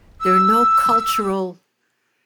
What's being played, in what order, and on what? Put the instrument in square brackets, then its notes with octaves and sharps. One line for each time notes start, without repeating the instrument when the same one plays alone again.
[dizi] E6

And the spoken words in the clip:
there are no cultural